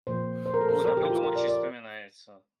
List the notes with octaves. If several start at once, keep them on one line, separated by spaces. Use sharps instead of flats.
A#2 F3 A#3 C5
C5
A#4
A4
A#4
A#4
G4
F4
A#4
D5
D5